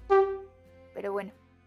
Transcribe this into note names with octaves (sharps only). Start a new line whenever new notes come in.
G4